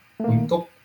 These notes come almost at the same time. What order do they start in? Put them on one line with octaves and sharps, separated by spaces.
A3 A#3 D#3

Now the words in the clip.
untuk